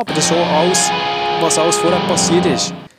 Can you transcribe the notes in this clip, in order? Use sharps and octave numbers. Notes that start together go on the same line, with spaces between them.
F2 D3 F3 C4 D#4
D4 F4
F4 G#4
F4 G#4
B4
F4 G#4
F2 D3 G3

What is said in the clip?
Aber das ist schon alles, was alles vorher passiert ist